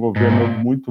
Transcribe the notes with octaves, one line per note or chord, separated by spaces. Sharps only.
G#2
C3
A#2